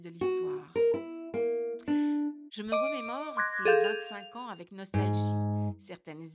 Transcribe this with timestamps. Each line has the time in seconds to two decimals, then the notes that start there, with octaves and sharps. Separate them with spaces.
0.21 F#4
0.76 A#4
0.94 E4
1.34 A#3
1.88 D4
2.72 D#5 D6 D7
3.37 C6 D6 F#6 G#6 A#6
3.65 G#4 A4 F5 G6 G#6
3.84 F7
4.94 G#2